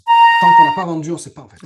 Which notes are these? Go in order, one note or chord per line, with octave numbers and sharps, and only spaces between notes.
A#5